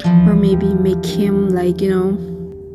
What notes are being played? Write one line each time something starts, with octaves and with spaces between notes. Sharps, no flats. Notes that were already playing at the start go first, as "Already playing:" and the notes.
E3 F3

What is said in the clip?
or maybe make him like you know